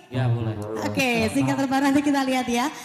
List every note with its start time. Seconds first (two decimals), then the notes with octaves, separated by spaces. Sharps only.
0.14 B2
0.25 A#2
0.40 A2
0.56 G#2
0.66 A2
0.77 G#2
1.19 G2
1.40 C3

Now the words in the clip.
Ya boleh. Oke, single terbaru nanti kita lihat ya.